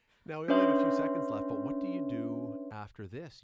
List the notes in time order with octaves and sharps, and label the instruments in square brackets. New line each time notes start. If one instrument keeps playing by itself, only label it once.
[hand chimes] C#4 D4 B4 C#5 E5 C6